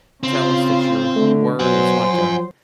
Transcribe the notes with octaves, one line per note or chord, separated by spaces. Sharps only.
C#3 C4 F4
D3 A3
B2 F#3 C5 F#5 G#5
F3